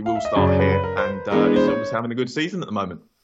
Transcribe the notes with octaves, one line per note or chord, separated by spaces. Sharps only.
F5
E5
D#5
F#2 C#3 F#3 D5
D5
B4
B4
A#4
C5
B4
E3 G#3 B3 D4 A#4
B4
C5
C#5